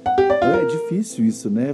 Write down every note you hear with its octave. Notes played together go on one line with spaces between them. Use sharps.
F#5
G4
D5
F4
A#4